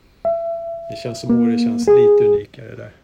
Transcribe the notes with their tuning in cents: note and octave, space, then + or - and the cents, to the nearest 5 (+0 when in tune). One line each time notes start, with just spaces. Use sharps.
E5 +30
A#3 +25
G#4 -10